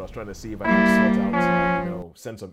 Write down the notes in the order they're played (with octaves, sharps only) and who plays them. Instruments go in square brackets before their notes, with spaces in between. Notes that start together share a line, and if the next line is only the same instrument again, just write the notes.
[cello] G3 A#3 [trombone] E4
[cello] F3 [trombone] C#4